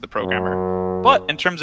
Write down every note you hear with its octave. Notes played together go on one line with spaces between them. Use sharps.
F#2